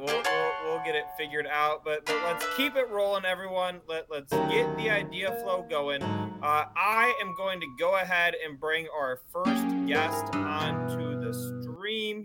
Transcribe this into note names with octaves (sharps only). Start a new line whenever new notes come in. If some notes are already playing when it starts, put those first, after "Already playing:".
A#3 G4 G#4 C5
C#5 F#5 A5 C6
A#3 D4 F5 B5
B4 E5 E6
D2 D#3 F#3 C#4 G4 A#4
A#3
G#2 D3 F#3
C#6
F#3 A#3 C#4 G4 G#4 G5
G#2 E4 G#4 A#4 G5
A#4 G#5
G2 D#5 E5 D#6 F6 F#6
B2 E3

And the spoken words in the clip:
We'll we'll we'll get it figured out. But but let's keep it rolling, everyone. Let let's get the idea flow going. Uh, I am going to go ahead and bring our first guest onto the stream